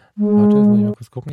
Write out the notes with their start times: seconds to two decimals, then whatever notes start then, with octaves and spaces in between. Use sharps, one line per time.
0.18 G#3